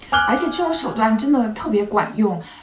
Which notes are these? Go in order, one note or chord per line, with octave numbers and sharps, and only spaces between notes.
G#5 D6 F6 F#6 G7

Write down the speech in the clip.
而且这种手段真的特别管用。